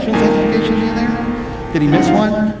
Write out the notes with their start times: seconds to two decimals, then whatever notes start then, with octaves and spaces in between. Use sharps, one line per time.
0.13 F2 D#3 A#3 G#5
1.92 G#2 F3 G#3 C4 D#4 F#5
2.08 F5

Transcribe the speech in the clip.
Shouldn't sanctification be in there? Did he miss one?